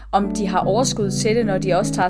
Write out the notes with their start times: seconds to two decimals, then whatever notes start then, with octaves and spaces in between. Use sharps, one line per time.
0.21 F#3 A3 D4
0.61 C#3 E3 G3 B3
1.01 C#3 E3 G3 B3
1.41 D#3 G#3 C#4
1.82 D#3 G#3 C#4